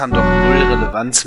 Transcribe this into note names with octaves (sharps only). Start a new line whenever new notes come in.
E1 F#3 D4 F#4